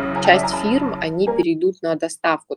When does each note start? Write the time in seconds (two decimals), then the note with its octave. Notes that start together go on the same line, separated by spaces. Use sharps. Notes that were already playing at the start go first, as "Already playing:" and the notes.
Already playing: F#2 C#3 E3
0.15 G#5 A#5
0.25 G5 A5
0.34 D5 E5
0.43 G#5 A#5
0.52 A5 B5
1.27 G3 A#3 G#5 A#5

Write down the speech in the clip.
часть фирм, они перейдут на доставку.